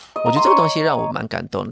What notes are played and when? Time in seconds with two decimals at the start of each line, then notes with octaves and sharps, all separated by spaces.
0.16 D#5
0.26 A#5
0.36 C6
0.46 C#5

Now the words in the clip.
我觉得这个东西让我蛮感动。